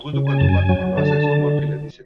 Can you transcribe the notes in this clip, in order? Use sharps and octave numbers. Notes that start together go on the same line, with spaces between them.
C#3
G#5
F#2 A5
G#5
F#3
D3 A5